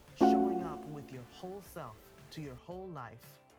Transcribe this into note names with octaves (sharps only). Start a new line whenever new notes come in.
A3 C#4 F4 F#4 F5 F#5